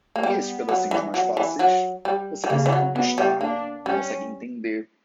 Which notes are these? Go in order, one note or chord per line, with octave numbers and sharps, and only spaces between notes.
A#3
G3 B3
F#3
E3
F#3
E3
F#3
G3
G3
C#3 A#3
E3
F#3
F#3 B3
G3
A#3 D4
G3 C#4